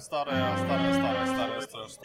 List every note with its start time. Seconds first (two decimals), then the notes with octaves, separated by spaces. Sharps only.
0.28 G2 F3 C4
0.68 C#4
1.08 C4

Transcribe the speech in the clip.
старая, старая, старая, старая, старая.